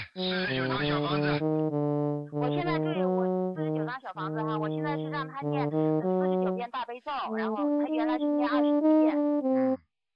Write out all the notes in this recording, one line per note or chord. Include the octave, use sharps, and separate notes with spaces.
F#3
C3
D3
D3
D#3
D3
D3
D#3
F#3
D#3
D#3
D3
D#3
F#3
A3
D4
D#4
D4
D4
D#4
D4
C4